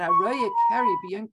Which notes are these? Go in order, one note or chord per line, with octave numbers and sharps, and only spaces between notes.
C#6
B5
A#5
B5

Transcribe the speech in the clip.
Aroya Keri beyond